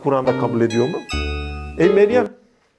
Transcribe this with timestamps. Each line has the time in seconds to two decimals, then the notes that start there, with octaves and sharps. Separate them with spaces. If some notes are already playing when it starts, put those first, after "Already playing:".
0.24 C3 D4 A#4
0.70 G#5 B6
1.09 D2 F#5 D#6 E7
1.82 G#3 G#4 A4
2.10 G#2 G#3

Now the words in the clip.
Kur'an'da kabul ediyor mu? Ey Meryem